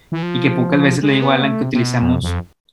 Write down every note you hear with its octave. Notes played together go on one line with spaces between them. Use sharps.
E3
F3
G#3
B3
A3
C3
C3
B2
F2
F2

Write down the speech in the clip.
y que pocas veces le digo a Alan que utilizamos